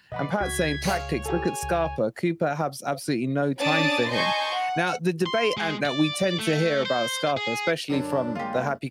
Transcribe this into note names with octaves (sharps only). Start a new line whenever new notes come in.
B2 F3 B4 D5 D#5 F#5 B5
C#2 F#4 G#6 B6
G#4 C#5 F5
G4 A4 G#5
C#2
C#4 D4 D5 A5 D#6 A6
D#5 G#5 A5 C6 C#6 G6
F#5
C6
G#3
D5
A3
C5
G#4
F#2 D3 F#3 D4
G#3 A#3 F4 G4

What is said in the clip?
And Pat's saying tactics. Look at Scarpa. Cooper has absolutely no time for him. Now, the debate and that we tend to hear about Scarpa, especially from the happy